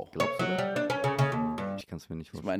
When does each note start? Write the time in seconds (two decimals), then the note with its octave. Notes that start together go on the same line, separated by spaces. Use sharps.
0.20 C#5
0.39 F#3
0.58 G3
0.76 D4
0.90 C#4
1.04 C#3
1.19 C#3
1.32 D#2
1.58 G2